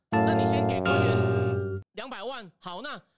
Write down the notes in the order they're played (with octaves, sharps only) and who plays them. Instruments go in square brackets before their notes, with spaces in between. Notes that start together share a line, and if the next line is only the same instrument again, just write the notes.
[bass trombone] F#2 [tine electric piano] A2 A4 A5 [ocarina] F5
[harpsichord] A#1 F3 [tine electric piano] G2 F6 [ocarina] G4